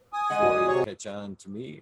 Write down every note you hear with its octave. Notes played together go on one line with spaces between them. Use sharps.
G#5 D#6
G#3 D#5 F#5
F#4 D5
G#4
C3 C#5 C#6